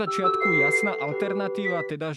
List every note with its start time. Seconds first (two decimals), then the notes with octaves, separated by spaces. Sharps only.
0.07 G4 E6
0.19 G4
0.24 F#4 A4 E6
0.41 G4 B4 C7
0.59 F#4 A4
1.11 G4 B4
1.65 B6